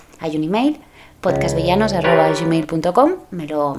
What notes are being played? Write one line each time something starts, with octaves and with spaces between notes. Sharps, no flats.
C#2
E3 F4 G4 A#4 B4 C#5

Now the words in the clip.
Hay un email, podcastvillanos.gmail.com, me lo,